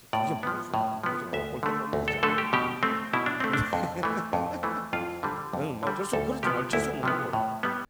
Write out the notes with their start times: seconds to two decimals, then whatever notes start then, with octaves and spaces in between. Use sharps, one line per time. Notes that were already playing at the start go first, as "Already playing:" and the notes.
0.13 A2 D5
0.43 F3 B3
0.74 A2
1.04 F3 B3
1.33 D2 E5
1.63 D3 A3
1.93 D2
2.08 A4
2.23 D3 A3 A4
2.38 G4
2.53 B2 G4
2.83 A3 C4
3.13 B2 E4
3.26 D4
3.40 A3 C4
3.53 D4
3.73 F2
4.03 E3 A3
4.33 F2
4.63 E3 A3
4.93 F2 F4
5.23 D3 G3
5.53 F2
5.83 D3 G3
6.13 D2 A4
6.43 C3 F3 B3 G4
6.73 D2 E4
7.03 C3 F3 B3
7.33 A2
7.63 G3 B3